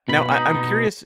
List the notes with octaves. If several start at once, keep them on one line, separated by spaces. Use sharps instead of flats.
B2 B5
D#4
B2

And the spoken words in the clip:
Now I, I'm curious.